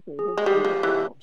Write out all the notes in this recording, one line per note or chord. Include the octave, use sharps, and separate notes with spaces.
G#4
G#3
G3 G4
F3
E3